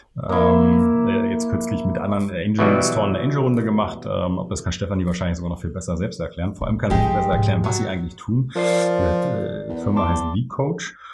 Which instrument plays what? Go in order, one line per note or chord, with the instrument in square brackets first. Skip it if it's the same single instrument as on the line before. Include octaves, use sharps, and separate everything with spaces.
[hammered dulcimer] A#3 E4
[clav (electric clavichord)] B2 E3 F#3 G3
[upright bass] A#2
[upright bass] D1 A1 [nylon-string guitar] G#3 G4
[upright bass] F3
G#2
[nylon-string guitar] F#3
[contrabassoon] F3 [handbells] A#4 D5 C7
[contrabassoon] E2
[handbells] A5 C6 D6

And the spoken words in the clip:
ähm, äh, jetzt kürzlich mit anderen Angel-Investoren eine Angel-Runde gemacht. Ähm, das kann Stefanie wahrscheinlich sogar noch viel besser selbst erklären. Vor allem kann sie viel besser erklären, was sie eigentlich tun. Die äh, Firma heißt V-Coach.